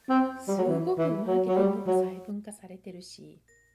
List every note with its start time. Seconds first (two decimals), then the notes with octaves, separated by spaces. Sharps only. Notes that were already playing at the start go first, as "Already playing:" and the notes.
0.09 C4
0.48 G3
0.58 F#3
0.68 E3
0.99 E3
1.27 F#3
1.48 F#3
1.57 G3
1.87 F#3